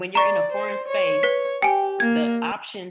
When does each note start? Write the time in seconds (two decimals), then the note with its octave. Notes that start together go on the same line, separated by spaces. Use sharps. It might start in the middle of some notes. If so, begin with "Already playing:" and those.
0.15 D5 A#5 C#6
0.52 C5
0.88 C#5
1.23 B4 B6
1.62 G4 G5 G#5
2.00 A#3 G#6